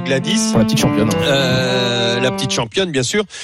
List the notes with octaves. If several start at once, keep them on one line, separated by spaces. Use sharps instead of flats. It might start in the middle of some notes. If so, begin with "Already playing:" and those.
Already playing: F3
A3
D3
E3
F3
G3
G3